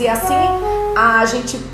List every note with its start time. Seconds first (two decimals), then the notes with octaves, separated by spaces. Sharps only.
0.22 F#4
0.62 G#4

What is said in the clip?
E assim a gente